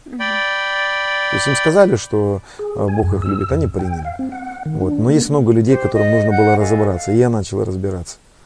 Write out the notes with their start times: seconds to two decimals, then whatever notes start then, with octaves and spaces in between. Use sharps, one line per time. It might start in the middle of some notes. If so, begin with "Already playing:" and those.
0.20 D5 G5 B5
2.59 G#4
2.88 G#5
3.03 F#2
3.22 E6
3.51 F2
3.79 G5
4.05 F5
4.19 C4
4.32 F#5
4.66 D#3
4.82 D4
5.09 A#3
5.69 G4 C5
5.93 D#5
6.30 F#5 F#6 G6
6.58 A4 D#5 F5 G#5
6.91 F5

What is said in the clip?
мгм. То есть им сказали, что э, Бог их любит, они приняли. Вот. Но есть много людей, которым нужно было разобраться, и я начал разбираться.